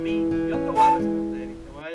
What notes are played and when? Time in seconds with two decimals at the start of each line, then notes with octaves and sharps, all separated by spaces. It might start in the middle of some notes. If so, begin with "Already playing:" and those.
Already playing: E3
0.08 G#3
0.31 E3
0.54 C#4
0.77 E3 A5
0.99 G#3